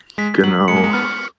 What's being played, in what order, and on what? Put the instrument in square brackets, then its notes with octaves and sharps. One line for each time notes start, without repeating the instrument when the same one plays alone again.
[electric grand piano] G#3 [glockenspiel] B6
[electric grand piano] F#3 [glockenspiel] F#7
[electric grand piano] G#3 [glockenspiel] C#7
[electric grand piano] A#3
G#3
[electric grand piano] B3 [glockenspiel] F6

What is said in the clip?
Genau.